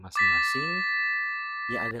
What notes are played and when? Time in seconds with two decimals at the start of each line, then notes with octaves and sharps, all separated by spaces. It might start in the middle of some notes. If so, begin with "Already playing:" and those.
0.15 D6 A6 B6